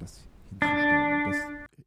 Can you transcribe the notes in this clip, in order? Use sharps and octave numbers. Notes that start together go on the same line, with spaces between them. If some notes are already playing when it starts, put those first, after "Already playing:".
D4